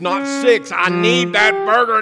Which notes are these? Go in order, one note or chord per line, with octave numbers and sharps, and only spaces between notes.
C#4
F3
G4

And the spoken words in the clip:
not six. I need that burger